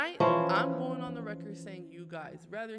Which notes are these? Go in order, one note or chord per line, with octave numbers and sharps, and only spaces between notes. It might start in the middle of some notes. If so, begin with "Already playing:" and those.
E3 F3 C#4 C5